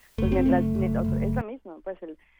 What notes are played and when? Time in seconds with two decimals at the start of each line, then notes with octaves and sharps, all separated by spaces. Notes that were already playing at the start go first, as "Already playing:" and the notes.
0.18 F#1 A3
0.32 C4
0.46 F#1 A3
0.75 F#1
1.05 F#1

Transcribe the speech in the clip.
Entonces, mientras, mientras es lo mismo, pues el,